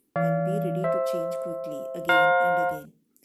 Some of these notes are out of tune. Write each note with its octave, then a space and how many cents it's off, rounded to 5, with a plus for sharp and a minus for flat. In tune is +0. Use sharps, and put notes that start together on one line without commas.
E3 +0 D5 -40 F5 -15
C5 +15 E5 +0
C5 +20 F5 +30 A#5 +0